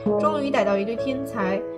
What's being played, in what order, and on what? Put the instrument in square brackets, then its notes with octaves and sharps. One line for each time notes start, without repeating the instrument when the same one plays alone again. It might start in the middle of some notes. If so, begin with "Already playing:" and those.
[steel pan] G#3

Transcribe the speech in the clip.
终于逮到一对天才。